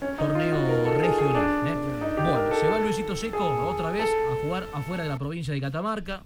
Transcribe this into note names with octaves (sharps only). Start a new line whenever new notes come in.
C#4
D#4
F4
F#4
A#4
A4
G#4
G#4
D4
D#4
G4
A#4
A4
A4
G#4
A4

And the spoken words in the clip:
torneo regional. ¿eh? Bueno, se va Luisito Seco otra vez a jugar afuera de la provincia de Catamarca.